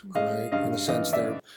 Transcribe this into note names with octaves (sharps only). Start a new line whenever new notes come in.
G#3 D#5 F5
G2 D#5 F5
E3 D#5 F5
D5 E5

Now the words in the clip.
Hmm. All right. In a sense, they're